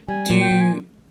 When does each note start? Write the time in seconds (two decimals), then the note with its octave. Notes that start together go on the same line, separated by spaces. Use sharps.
0.08 G3 G#5
0.30 A#2
0.40 G5
0.51 A#2
0.61 G#5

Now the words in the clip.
do